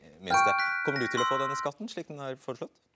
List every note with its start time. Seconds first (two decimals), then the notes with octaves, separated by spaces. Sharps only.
0.30 G5 C#6 F6 G6 D7
0.59 F#6 B6
0.96 A#6
1.17 C6 E6